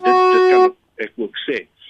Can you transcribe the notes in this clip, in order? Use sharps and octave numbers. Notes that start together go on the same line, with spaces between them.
F#4